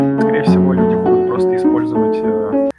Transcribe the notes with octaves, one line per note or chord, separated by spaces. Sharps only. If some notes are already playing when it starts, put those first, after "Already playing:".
Already playing: C#3
A3
F#2
A3
F#4
F#3
D#4
A3
A3
C#4